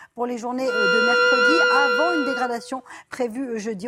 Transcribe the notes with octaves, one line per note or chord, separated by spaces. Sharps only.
B4 F6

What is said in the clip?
pour les journées euh, de mercredi avant une dégradation prévue euh, jeudi.